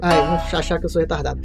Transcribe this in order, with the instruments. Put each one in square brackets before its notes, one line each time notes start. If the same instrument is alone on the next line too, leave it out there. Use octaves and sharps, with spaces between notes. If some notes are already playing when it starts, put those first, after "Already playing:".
[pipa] C#4 E4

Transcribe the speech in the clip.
Ai, vão achar que eu sou retardado.